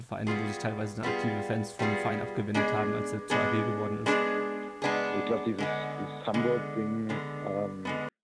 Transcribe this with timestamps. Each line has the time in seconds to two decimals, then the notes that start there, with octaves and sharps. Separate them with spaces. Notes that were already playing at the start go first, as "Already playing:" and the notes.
0.27 G3 B3 F4 G#4
1.03 G3 B3 F4 G#4
1.79 G3 B3 F4 G#4
2.54 G#3 B3 D4 G#4
3.30 G#3 B3 D4 G#4
4.06 G#3 B3 D4 G#4
4.82 G#3 B3 D4 G#4
5.58 D3 G#3 B3
6.34 D3 G#3 B3
7.09 D3 G#3 B3
7.85 D3 G#3 B3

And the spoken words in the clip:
Vereinen, wo sich teilweise dann aktive Fans vom Verein abgewendet haben, als er zur AG geworden ist? Ich glaube, dieses, dieses Hamburg-Ding ähm,